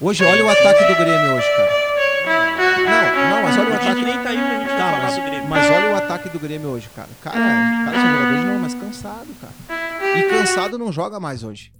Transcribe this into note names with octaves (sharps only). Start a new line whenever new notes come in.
C#5
D5
E5
E5
D5
D5
C#5
E4
F#4
E4
C#4
B3
B3
B3
C#4
C#4
D4
A#3
B3
E4
G4
F#4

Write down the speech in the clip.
Hoje, que olha o ataque físico- do Grêmio hoje, cara. Não, olha, Não, não, mas olha o, o ataque. Didi nem tá aí pra gente não Tá, falar mas, do Grêmio. mas olha o ataque do Grêmio hoje, cara. Cara, cara são jogadores de novo, mas cansado, cara. E cansado não joga mais hoje.